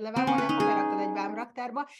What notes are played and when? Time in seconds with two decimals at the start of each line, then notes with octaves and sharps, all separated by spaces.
0.16 C4
0.27 C#4
0.38 B4
0.49 D#4
0.60 G#4